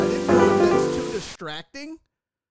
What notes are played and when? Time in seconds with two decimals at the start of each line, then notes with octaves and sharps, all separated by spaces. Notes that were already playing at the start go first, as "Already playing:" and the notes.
Already playing: G2 F3 B3 G4
0.28 G#1 G2 F3 B3 F4 G#4
0.39 G4 B4
0.50 G4
0.60 F4
0.71 D3 F3 B3 G4